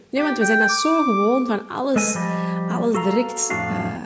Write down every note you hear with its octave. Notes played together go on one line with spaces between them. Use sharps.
G4
G5
D6
G#3 A4 B4 D#5 G#5
F3 G3 D#5
F#4 A4 F5 A#5
F2 A2 D4 F#4 F5